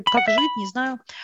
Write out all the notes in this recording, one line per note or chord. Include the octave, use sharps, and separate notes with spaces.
B5
F#5
E5
B5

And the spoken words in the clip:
как жить, не знаю.